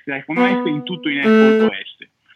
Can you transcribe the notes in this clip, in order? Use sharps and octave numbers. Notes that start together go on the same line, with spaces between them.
B3
A3